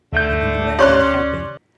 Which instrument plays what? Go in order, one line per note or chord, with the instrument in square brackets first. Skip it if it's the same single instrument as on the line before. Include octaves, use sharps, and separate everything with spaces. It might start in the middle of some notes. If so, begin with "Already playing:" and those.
[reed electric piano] D2 G6 [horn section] D3 A3
[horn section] C#4 [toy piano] G4 C#5 C#6 [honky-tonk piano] D5 C6 F#6